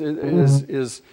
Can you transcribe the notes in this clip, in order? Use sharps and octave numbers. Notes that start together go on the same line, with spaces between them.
C#3
F3
C#3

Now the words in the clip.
is, is